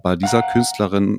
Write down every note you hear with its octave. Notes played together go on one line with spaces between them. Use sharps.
F5 F#5 A#5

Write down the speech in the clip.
bei dieser Künstlerin